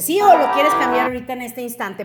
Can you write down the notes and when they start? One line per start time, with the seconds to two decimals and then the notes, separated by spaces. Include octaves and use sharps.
0.20 B3 G#4 A4
0.34 A#5 B5 D6
0.50 G4
0.71 E3 F#5
0.91 A3